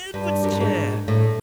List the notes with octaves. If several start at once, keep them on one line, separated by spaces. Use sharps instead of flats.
G2
F#2
G2
G#2
A2